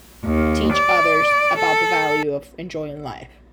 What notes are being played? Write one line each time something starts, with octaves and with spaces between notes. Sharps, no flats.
D#2
D5
A4